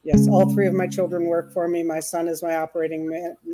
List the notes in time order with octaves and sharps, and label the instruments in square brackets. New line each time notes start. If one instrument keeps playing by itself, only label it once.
[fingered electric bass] C#3 G#3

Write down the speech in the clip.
Yes, all three of my children work for me. My son is my operating man,